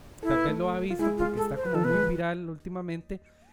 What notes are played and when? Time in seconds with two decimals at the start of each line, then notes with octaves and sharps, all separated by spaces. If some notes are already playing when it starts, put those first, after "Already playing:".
0.23 E4 A4
0.36 B4
0.48 A3 A4
0.91 F4
0.99 G#3 E4 G#4
1.18 F4
1.37 A4
1.56 C5
1.66 B4
1.75 F3 F4 A4
1.84 B2 B3 B4
1.94 G#3
2.04 F3